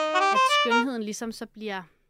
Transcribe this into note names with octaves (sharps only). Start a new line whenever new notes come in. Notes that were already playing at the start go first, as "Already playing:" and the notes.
Already playing: D#4
F#4
G4
C5
D5
A#4